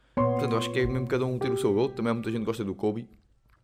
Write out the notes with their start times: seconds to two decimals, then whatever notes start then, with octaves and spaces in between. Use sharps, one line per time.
0.17 A#2 B3 C#5 C6
1.41 G4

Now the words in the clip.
Portanto, eu acho que é mesmo cada um ter o seu GOAT. Também há muita gente que gosta do Kobe.